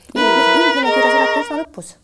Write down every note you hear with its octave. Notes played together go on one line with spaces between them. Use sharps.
E4 A#4 B4 E5 A#5
G#4 A#4 D#5 A#5 C#6